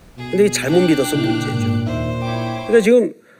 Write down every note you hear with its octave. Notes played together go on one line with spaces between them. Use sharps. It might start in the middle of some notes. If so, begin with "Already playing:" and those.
B2 G#4
D4 G5 D6 F#6
A#2 C#3 D#4 E4
G#2 B2 A#3
D#2 D#4 C5 E5
E4 C#5 G5 D6